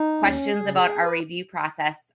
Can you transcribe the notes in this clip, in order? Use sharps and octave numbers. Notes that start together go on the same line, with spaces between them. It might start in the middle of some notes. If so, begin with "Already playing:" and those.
Already playing: D#4
D#2 C#4
G#4
C#3
G#4
B4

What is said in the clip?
questions about our review process.